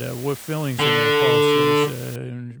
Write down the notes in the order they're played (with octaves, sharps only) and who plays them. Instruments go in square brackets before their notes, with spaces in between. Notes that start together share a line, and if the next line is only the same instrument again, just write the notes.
[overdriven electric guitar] D3